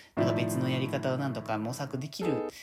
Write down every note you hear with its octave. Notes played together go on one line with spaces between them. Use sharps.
A2 D#3 F3 E4 D5 E5
B3 D#4 G#4 A4